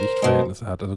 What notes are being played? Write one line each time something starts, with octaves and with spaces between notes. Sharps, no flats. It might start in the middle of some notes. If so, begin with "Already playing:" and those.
Already playing: A#4 C5
B2 G#3